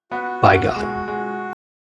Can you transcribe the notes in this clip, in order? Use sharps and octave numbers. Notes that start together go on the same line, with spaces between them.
B3 F#4
B2
G#3
G#3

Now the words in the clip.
by God,